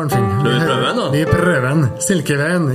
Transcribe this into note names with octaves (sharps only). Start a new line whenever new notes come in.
G3
A#4 C5
A4 D5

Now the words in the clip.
Arnfinn. Skal vi prøve den, da? Vi prøver den. 'Silkeveien'.